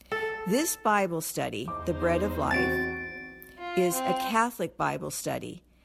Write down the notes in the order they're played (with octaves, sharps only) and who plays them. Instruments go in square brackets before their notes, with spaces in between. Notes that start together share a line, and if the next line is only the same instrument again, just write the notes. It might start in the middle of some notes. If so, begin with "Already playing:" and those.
[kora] A4
[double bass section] E2 [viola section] D#4 C5 [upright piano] D6
[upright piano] C4 F#4 [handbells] A6 D7
[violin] F4
C4